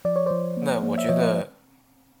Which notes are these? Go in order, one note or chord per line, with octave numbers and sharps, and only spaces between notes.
F3 D5
C#5
F3 C5 D5
A#3
A#3
E5
F3 C#5 D#5